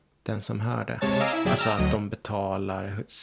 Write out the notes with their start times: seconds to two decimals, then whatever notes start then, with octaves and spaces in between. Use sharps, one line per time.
1.01 C3 G#3 C#5 A5 A6
1.20 D#5 F5 G#5 A#5 D6 E6
1.33 E4 E5
1.45 G1 F#3 G#4 D5 E5 G5
1.58 G5 A5 A#5 E6 F6
1.77 D2 F#3 D#5 D#6